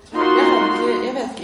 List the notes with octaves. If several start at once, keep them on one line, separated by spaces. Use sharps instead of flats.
A#3 D#4 F4 F#4 C6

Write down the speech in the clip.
Jeg har ikke Jeg vet ikke.